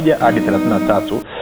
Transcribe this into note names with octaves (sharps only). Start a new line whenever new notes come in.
F#3 G3 B3 D#4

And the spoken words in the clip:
hadi thelathina tatu.